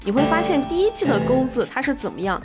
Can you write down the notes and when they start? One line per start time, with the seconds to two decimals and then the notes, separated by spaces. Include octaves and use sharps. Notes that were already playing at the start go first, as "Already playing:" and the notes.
0.17 D2 D3 G3 E4 G4
1.05 D2 C3 E3